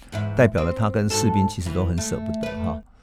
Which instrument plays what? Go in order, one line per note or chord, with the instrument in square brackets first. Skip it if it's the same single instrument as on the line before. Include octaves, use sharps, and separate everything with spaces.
[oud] E2 G#2 E4
C4
G#2 F#4 A4
E3
A3
A3 B4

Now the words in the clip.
代表了他跟士兵其实都很舍不得哈